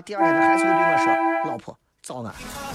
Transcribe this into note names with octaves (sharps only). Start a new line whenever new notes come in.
E4 G5